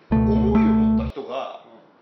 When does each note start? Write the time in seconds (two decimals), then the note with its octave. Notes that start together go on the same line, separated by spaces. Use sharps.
0.11 C#2 B2 A3
0.55 A3